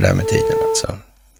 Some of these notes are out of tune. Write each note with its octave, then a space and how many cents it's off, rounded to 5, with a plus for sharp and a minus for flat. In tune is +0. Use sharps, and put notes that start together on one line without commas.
A4 +20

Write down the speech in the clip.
där med tiden alltså.